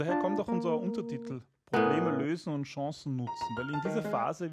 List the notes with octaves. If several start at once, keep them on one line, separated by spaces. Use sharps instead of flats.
D4 F4 A5
A#3 A#4
A2 B3 A#4 G#5 D#6
A#5
A#5
F6
A5
D#3
G#3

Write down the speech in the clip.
daher kommt auch unser Untertitel Probleme lösen und Chancen nutzen, weil in dieser Phase